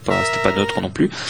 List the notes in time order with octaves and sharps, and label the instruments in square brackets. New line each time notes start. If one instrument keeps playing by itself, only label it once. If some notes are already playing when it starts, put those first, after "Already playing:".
[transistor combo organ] A#4 [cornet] E5